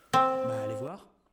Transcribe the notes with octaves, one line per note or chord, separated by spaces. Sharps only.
C4